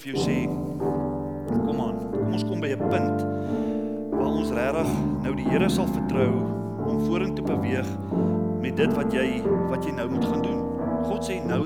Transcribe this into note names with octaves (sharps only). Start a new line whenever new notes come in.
F1 E2 D3 G3
E2 D3 G3
C2 A#2 A3
A2 G3 D4
G2 D3 A3 D4 F4
A#2 A3 D4
D2 D3 A3 E4 G4
E1 D2 D3
E1 D2 C3 F3
A#1 A2 E3 G3
D2 D3 A3
A1 G2 E3
G2 F3 A3
C2 A#2 A3
F2 C3 G3
F1 F2 E3 A#3 D4
E2 E3 A#3 E4
A2 F3 A3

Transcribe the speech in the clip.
vir jou sê kom aan, kom ons kom by 'n punt waar ons regtig nou die Here sal vertrou om vorentoe beweeg met dit wat jy wat jy nou moet gaan doen. God sê nou